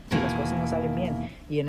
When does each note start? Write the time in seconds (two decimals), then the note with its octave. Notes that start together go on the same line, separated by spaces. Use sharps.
0.11 E2 B2 D#3 A#3 E4 G#5